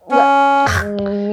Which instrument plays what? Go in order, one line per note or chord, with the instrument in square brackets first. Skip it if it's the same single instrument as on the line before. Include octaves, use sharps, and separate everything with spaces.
[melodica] C#4